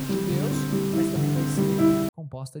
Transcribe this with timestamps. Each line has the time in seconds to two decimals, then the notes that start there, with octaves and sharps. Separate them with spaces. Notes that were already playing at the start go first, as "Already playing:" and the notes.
Already playing: C4
0.09 G3
0.30 D3
0.51 C4
0.72 G3
0.93 E4
1.15 D3
1.36 C4
1.57 G3
1.79 E4